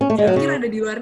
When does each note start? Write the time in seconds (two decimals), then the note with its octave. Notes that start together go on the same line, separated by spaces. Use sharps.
0.01 C#4
0.10 A3
0.18 G#3
0.27 F#3
0.36 C#3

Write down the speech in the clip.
Saya Iya. pikir ada di luar